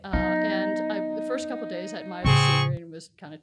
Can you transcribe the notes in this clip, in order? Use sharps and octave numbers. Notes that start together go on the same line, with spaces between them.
F#3 B3 D#4
A2 C#3 C4 G#4 C#6